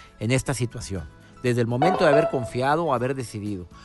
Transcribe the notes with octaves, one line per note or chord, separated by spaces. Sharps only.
C#3 F#5
C5
E5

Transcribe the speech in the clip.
en esta situación desde el momento de haber confiado o haber decidido.